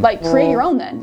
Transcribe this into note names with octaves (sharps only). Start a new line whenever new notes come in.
E3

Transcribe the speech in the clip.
Like create your own then.